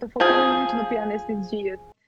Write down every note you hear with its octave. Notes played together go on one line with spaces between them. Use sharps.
F3 G#4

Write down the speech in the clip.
tô focando muito no piano esses dias.